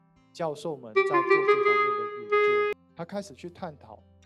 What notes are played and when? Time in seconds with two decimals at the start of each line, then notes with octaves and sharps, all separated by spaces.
0.96 G4
1.13 F4
1.30 G4
1.48 G#4
1.65 G#4
2.32 G#4